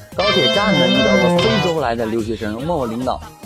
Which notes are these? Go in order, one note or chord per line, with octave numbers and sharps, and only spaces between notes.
D5
B2 C5
A3
G3
F3
G3
A3
G3
F3
B2 C5
C3
D3 B4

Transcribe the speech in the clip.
高铁站呢遇到个非洲来的留学生，问我领导，